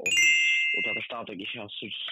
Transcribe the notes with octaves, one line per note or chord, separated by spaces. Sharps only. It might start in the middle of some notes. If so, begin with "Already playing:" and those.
D#7
F7
C7
E7